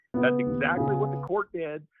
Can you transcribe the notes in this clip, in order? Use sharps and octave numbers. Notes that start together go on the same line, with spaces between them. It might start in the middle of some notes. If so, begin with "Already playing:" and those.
C#3 B3
D#2
C#3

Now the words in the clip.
That's exactly what the court did.